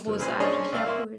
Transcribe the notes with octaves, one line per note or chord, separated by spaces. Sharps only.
F#2 A#2 B4 C5 G#5
C#4 D4 G#4 C5 C#5 D#5
C2 E5 F5 C#6
A#3 E4 C6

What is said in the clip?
Großartig. Ja, cool.